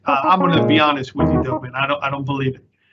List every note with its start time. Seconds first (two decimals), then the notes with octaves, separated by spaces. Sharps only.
0.08 C#4
0.24 D#4
0.40 C#4
0.55 A#2 G#3
1.19 E2 D#3 G#3 E4
1.35 F#4
1.52 D#4